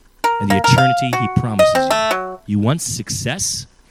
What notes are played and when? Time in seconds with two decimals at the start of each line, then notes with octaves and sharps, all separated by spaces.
0.24 A#4
0.50 A#3
0.64 A#4
0.78 F5
1.13 F#4
1.59 D#5
1.75 C4
1.91 A3
2.11 F#3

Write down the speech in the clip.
and the eternity he promises you. You want success?